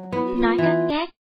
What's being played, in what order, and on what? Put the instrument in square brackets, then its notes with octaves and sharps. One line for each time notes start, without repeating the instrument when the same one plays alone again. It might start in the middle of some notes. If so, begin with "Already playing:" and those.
Already playing: [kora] F#3
[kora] B3 [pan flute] E4
[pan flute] F#4
F4
[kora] E3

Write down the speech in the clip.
Nói cách khác,